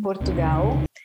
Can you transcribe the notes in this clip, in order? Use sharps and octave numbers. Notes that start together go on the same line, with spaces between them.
C#2 C3 D#3